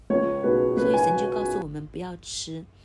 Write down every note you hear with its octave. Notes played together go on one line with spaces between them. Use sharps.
C#2 C#5
B2 G#3 D#4 B4
C#2 B4
G#5